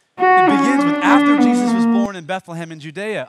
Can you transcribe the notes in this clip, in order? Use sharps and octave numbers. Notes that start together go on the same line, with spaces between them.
F#4
C#4
D4
D4
B3
A#3